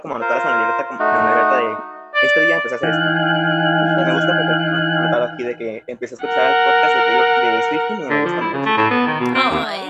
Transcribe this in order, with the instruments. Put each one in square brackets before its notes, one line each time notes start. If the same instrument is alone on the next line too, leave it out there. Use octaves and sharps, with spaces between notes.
[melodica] F4 A#4 C5
A3 D#4 F#4
[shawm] D5
[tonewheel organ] E3 D#4 F5 G5 G#5 F#6
[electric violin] A#4 F#5
[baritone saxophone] D3
F3
E4
C#3
A3
A2
B3
D#3
B2
C4
D#2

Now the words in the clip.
como anotarlas en la libreta, como- en la libreta de este día empecé a hacer esto. Me gusta porque tengo anotado aquí de que empecé a escuchar el podcast de Taylor, de Swiftie y me gusta mucho. Ay,